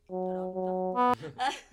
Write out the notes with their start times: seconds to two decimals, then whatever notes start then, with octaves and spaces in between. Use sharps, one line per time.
0.11 F#3
0.54 F#3
0.95 B3